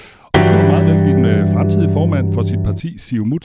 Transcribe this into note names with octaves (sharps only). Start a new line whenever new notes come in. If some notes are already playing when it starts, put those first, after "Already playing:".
G2 E3 F#3 G3